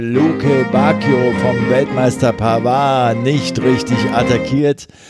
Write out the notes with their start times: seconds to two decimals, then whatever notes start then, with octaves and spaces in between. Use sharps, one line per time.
0.14 G#2 D#3 G#3 C4 G4
0.43 G#2 F3 A#3 A#4
0.72 G#2 F3 G#3 C4 C5
1.01 A#2 F3 G#3 A#4
1.29 F2 D3 G3 C4
1.57 G#2 D#3 G#3 C4
1.86 D2 D3 G3 C4 G#4
2.15 F2 D3 G#3 C4 A#4
2.44 F2 D3 G3 A#3 A#4
2.72 G#2 F3 A#3 C5
3.01 A#2 G3 C4
3.30 C3 F3 C4
3.58 C3 D#3 A#3 A#4
3.87 A#2 G#3 C4 A#4
4.16 D#2 D#3 G3 C4 C5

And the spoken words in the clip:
Luke Bacchio vom Weltmeister Pavard nicht richtig attackiert.